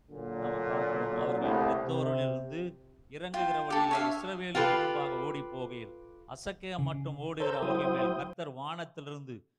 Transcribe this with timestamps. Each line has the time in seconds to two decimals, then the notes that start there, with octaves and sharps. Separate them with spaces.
0.10 A#2 D3 F#3
1.40 C2 A2
1.83 C3
3.34 F4 G5
3.70 D4 G4 A4
3.91 C#5 E5 F5
4.55 F4 G4 A4 B4
6.79 C#3
7.40 A4 A#4 C5 C#5 E6 G6
7.62 F#3 E4 C5 G5 D#6